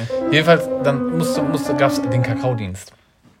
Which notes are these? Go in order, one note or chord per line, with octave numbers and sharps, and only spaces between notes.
C4
E4
D#4
C4
C4
B3
B3
B3
C4
D4
C#4
D4
C#4
C4
C#4